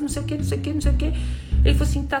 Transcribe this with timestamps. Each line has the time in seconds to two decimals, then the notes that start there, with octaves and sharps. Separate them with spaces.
0.09 A2 E4
0.39 F#2
0.84 B1
1.52 C2 A2